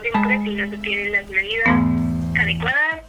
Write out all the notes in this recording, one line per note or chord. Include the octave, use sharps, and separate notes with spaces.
G#3 A5 B5
E2 G#2 A3 B3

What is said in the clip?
siempre si no se tienen las medidas adecuadas